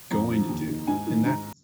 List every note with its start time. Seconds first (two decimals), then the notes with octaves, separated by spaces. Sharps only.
0.11 F2 A#5
0.30 F3
0.49 D#2
0.68 D#3
0.87 G#2 G#5
1.07 D#3
1.25 G#2 A#5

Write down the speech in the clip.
going to do, and that